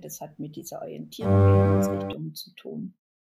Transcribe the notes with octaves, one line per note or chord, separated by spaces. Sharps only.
G2